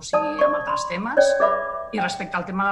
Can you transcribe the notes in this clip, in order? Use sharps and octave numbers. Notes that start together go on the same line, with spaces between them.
D5 A5 D#6
D5 C#6
B5 C6
C#5 D5 G5
G#4 B4 D5 E5 B5 D6
G5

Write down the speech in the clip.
sigui amb altres temes. I respecte al tema